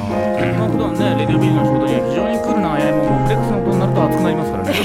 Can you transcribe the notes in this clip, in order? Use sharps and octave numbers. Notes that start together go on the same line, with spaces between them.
G#3 F4 C5 D#5
A#2 F3 C4 F4
D#3 G#3 C4
A#2 G#3 C4
C3 D#3 G#3 C4 D#4
D#3 G#3 D#4 G#4 C5
A#3 F4 C5
A#3 G#4 D#5
G#3 D#4 G#4 D#5
G#3 D#4 C5 D#5
C3 G#3 C4 G#4
A#3 F4 A#4
C3 F3 G#3
A#3 D#4 G#4 D#5
G#3 F4 A#4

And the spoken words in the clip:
ー。まあ普段ねレディオベリーの仕事には非常にクールなあやえもんもブレックスのことになると熱くなりますからね。